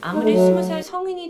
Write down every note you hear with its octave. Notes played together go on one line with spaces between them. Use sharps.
D#4
A3
F#3